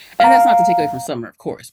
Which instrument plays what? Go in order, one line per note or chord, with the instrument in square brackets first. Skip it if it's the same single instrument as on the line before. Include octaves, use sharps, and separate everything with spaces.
[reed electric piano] F5 A#5